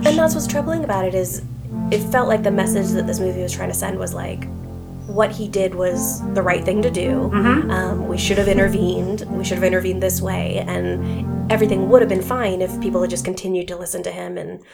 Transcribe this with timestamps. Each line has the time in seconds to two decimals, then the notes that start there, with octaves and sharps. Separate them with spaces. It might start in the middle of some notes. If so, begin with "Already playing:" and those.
Already playing: C2 A#2 G3 A#3
1.69 F3 A3
2.12 F3 A3
2.53 F1 F2 C3
5.90 F1 E2 C3 A3 C4
6.18 G3 A#3
6.45 E3
6.74 E3
7.02 A3 C4
7.30 G3 A#3
7.58 F3 A3
8.00 E3 G3
8.42 F3 A3
9.26 F1 F2 C3 G3 A#3
10.95 F3 A3
11.22 G3 A#3
11.50 A3 C4
12.62 C2 C3 G3 A#3